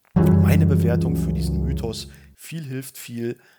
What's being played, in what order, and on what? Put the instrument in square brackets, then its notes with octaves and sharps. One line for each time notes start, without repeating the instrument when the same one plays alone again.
[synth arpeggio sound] C#2 F#2 [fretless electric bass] D#3 E3 G3